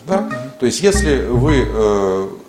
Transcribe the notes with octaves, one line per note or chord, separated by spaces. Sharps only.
A3 C#4
D#5
B1 G#3 G4 A#6
A1 B2
A1 D#4 B5